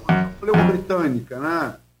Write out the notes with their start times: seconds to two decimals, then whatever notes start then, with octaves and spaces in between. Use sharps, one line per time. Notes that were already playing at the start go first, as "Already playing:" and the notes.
0.09 F#2
0.54 F#2
0.58 F2